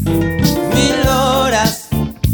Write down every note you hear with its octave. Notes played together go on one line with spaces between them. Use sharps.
E3
A#4
D4
F4
B4
C4